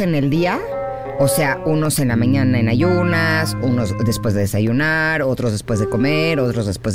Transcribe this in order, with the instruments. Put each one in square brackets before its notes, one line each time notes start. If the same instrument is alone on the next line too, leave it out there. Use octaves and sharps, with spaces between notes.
[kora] D5
A#4
C#3
C4
A4
C#3
C4
C#5
F#3
[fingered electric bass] G#2
[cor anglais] F4
C5
[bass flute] G4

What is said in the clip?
en el día, o sea, unos en la mañana en ayunas, unos después de desayunar, otros después de comer, otros después